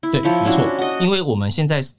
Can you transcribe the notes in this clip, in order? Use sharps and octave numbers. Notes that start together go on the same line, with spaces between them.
E4
F3 E4 C#5 B5
C#4 D4 E4 F#4
F#4 D#5